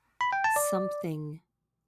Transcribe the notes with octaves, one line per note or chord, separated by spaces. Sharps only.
B5
G5
A5
D5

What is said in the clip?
something